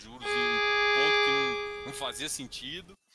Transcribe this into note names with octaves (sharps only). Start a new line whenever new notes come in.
G#4 D6